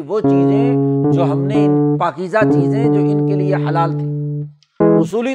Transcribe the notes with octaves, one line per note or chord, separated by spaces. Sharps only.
C#3
D3
C#3
D3
C#3
D3
C#3
D3
E3 G#3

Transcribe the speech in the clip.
وہ چیزیں جو ہم نے ان پاکیزہ چیزیں جو ان کے لیے حلال تھیں۔ اصولی